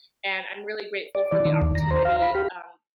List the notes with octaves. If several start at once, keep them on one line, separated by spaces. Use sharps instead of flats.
D5
E3
D#3
D#2
A#5
C5
F5
B5
G4